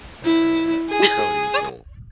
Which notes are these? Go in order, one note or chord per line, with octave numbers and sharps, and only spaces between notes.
E4
G#4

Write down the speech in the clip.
えー、サオリンと